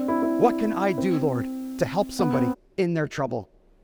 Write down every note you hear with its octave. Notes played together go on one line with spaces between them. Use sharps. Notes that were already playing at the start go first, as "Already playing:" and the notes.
Already playing: C4 D4
E4
E4
C4
B3
C4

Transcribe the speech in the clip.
What can I do, Lord, to help somebody in their trouble?